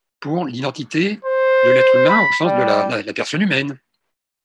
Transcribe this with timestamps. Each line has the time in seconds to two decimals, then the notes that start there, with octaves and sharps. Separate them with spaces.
1.25 C5
2.09 B5
2.45 G3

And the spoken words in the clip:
pour l'identité de l'être humain au sens de la, personne humaine?